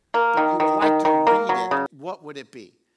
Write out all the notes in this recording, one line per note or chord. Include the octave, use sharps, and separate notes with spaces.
A#3
D#3
D#3
D#3
D#3
A#3
F#3
C#3